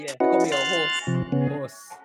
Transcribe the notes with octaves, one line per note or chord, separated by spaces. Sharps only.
C#4 E4 F#4 B4 D#5 F#5
C6 F6 F#6 A6
C3 F3
C#3 B3 C#4